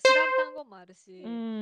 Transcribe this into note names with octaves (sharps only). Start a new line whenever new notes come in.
C5